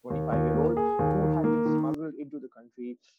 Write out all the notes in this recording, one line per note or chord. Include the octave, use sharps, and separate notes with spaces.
D#2
D#2
A#3
G#4
D#2
D#3
A#3
D#3